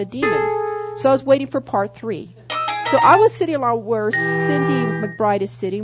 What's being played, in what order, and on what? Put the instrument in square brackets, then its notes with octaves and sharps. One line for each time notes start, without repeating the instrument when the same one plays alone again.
[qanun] G#4 A4
[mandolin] D#5 D6 E6
E4 G#4
A#4 D#5 E5
E4 A#5
A5
[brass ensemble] E3 G4 [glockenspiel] A#6